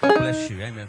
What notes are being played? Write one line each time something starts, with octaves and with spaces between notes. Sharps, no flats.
C#4
G#4
D#4